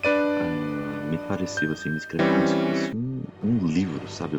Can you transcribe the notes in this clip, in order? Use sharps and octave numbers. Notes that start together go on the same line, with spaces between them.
D4 B4 D5 D#7
G6
E3 G3 C4 C#4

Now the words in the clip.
Ah, me pareceu assim, ele escreve como se fosse um, um livro, sabe?